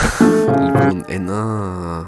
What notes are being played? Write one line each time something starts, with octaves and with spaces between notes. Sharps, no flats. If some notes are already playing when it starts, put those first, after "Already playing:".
A3
C#3
C#3